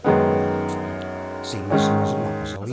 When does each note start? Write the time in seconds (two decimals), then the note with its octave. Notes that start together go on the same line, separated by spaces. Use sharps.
0.04 F#2 D#3 G#3 B3
1.70 G#2 D#3 G#3 C#4